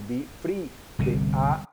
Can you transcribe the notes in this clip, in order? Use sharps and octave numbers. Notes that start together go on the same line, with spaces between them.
G1 C2 C3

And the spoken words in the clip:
Be Free de A.